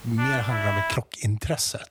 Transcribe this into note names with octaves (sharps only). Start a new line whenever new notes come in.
D4
E4